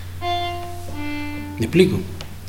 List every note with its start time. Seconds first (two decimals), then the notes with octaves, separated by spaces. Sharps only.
0.22 F4
0.93 D4